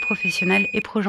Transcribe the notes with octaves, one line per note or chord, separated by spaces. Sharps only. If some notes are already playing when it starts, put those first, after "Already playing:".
Already playing: D#7
D#7